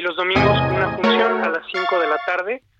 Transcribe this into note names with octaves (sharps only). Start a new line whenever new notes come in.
E2 A2 C3 D#5 G#5 D#7
A3 F#4 A#4 C#5
F5 C#6 A6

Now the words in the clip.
los domingos una función a las 5 de la tarde.